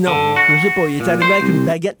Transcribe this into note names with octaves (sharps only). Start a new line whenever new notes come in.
D3
F#4
A#2
C5
C2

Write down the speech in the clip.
non. Je sais pas, il est arrivé avec une baguette